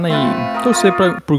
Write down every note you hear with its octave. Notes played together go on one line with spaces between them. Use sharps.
A3 C4 F4 B4
A#4 A#5 D#6
F4 A#4 C#5